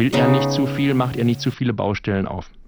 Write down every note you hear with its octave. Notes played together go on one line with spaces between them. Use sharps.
C#3 B3 D#4 C#6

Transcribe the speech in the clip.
Will er nicht zu viel? Macht er nicht zu viele Baustellen auf?